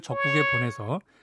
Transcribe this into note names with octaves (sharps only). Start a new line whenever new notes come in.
C#5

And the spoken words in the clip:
적국에 보내서